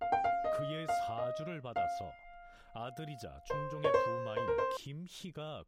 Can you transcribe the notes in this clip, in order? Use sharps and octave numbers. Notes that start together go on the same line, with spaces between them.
F5
G5
F5
D#5
F5
D#5
F5
C5
C#5
C5
C5
A#4
C5